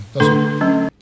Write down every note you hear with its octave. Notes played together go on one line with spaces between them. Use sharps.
D3 A3 D4 A4
F#3 C#4